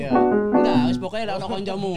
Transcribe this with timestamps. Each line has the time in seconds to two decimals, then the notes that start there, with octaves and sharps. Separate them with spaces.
0.10 B3 D4 F#4
0.32 G#3
0.52 B3 D4 F#4
0.74 B2